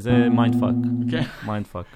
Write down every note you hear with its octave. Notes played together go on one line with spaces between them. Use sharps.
A#2 B3